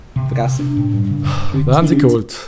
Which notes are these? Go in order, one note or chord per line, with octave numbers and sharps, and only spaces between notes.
C3
C3
D4
A2
G2
C#3
F#2
D3
D4